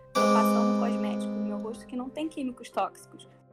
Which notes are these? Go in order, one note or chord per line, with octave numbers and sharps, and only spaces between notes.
G#3 B3 C4 D6